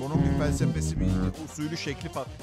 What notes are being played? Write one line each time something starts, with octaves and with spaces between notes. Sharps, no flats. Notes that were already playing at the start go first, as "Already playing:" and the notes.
D1 D#2 C#3 F3
C3 E3 A3
D#2
G1 F#2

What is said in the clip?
Bunun bir felsefesi, bir usulü, şekli falan.